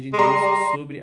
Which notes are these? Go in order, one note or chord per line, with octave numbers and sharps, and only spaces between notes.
G#3
G3 A#5 C6
G3